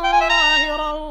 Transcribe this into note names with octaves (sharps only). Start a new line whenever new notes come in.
G5
G#5
E5
A#5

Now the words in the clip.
ظاهرا